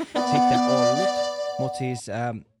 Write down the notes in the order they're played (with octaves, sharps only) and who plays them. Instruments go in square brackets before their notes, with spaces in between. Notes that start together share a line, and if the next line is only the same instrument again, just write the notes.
[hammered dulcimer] B3 [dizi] D5